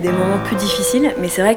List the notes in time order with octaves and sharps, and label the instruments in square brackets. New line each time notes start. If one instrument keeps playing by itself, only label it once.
[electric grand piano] A1 [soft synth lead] D6
[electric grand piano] C5
[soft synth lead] B4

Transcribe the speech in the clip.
des moments plus difficiles, mais c'est vrai